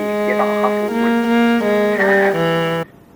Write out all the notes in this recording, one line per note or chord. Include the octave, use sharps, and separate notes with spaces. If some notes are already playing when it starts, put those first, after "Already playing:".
Already playing: G#3
A#3
A#3
G#3
G3
E3